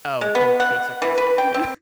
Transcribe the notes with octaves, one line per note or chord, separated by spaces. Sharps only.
G#3
B3
F#5
E3
B4
G5
C4